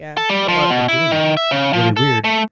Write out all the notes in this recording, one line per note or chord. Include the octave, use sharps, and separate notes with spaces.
A4
G3
F3
B2
E4
D#3
E5
C#3
F3
A4
A3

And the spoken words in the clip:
Yeah, yeah. but again, really weird.